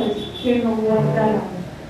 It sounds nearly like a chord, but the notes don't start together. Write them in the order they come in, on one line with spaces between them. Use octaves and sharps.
A3 G3 B3 D3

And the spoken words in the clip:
es que nos guardáramos.